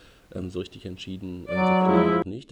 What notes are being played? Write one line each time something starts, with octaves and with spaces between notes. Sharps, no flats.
F#3 D5
F3 G#3 E4